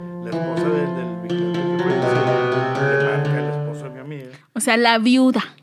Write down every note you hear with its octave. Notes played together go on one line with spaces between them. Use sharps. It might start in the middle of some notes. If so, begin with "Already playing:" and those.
Already playing: F3
E3
F3
F3
F3
F#3
C3
B2
C3
B2
C3
C#3
D3
D3